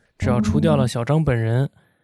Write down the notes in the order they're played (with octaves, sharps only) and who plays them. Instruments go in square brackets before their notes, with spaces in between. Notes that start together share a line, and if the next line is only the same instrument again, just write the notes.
[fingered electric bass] F#2 G#3 A3